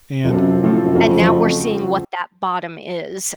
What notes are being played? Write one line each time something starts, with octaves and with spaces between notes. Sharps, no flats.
F2
F#2 C3 F3 C4 F4 A4
A2 C3 F3 C4 F4 A4
F#2
F2 C#3 F3 A3 C4 F#4
C#3 F3 A3 C4 F#4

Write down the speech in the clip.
And and now we're seeing what that bottom is.